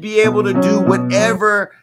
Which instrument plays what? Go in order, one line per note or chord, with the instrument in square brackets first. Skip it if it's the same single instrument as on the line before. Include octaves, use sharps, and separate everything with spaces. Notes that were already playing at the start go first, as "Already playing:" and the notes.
[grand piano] B2
F#3 C#4
B2
F#3